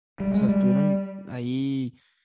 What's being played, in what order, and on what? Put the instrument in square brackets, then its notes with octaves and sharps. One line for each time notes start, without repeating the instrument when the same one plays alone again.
[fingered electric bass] G3
G#3
G3